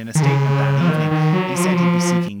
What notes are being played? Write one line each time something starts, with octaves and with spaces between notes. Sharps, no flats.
D#3
C#3
F3
D#3
D#3
F#3
F3
F#3
F3